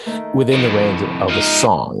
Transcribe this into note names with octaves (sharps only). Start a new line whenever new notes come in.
D#3 A3
F2 A2
G#2 F3 D#4 F6 F#6